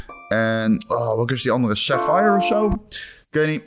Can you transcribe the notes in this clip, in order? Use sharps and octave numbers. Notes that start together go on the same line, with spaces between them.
D6
A3 D4 F4 C#6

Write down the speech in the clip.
En oh, welke is die andere? Sapphire of zo? Ik weet niet.